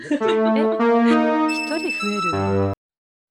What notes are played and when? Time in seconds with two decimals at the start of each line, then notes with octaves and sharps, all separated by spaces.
0.20 A3
0.79 A#3
1.10 D#4
1.48 E7
1.99 E6
2.32 G2